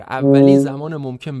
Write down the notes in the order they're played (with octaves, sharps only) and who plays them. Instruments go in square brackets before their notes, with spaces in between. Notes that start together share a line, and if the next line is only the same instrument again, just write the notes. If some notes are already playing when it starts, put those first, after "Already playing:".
[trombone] C#3